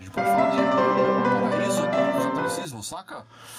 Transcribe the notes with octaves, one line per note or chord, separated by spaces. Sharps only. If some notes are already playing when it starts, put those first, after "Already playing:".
G3 F5
C3 E5
C3 D5
D5
G3 C5
G3 C5
B2
B4
B2
D5
G3
F3 D5
E5
C3 D5
C3 C5
F3 B4